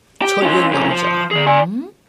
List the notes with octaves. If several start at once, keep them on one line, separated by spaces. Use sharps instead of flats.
G4
C#4 F4
F2 C#4
F3
G#4 D5
D5 G#5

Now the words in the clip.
젊은 남자. 음?